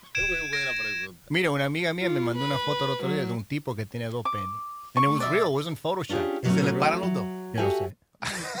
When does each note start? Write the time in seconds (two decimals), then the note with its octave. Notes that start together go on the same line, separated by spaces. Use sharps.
0.15 G#6 D7 E7
0.53 G#6 A#6 D7
2.01 F4
2.36 B4
3.03 F#3
4.25 D6
4.97 C#6
5.20 D5 E5
6.09 C#4 D4 F4 G4 G#4
6.45 F#3 A3 C#4
7.03 F#3
7.58 F#4 G4 A4 E5 G#5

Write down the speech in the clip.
Qué muy buena pregunta. Mira, una amiga mía me mandó una foto el otro día de un tipo que tiene dos penes. And it was real, it wasn't Photoshop. It ¿Y was se le real- paran los dos? Yo no sé.